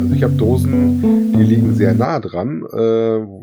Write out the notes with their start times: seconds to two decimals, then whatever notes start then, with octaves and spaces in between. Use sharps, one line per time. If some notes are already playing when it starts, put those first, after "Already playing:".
Already playing: F#2 B3
0.12 C#3
0.43 F#2
0.73 B3
1.03 A3
1.35 A2
1.65 A2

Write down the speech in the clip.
Also ich habe Dosen, die liegen sehr nah dran, äh,